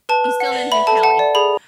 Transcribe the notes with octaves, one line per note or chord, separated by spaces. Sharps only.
B4 A5
B4
F#5
D5
E5 B5
A4 A5
F#5 A5
D5
G#4 B5